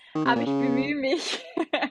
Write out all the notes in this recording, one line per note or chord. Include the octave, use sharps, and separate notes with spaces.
D#3
C3
A#2
C#3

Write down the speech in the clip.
aber ich bemühe mich,